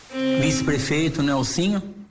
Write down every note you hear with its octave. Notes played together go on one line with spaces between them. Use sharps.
C#3 C4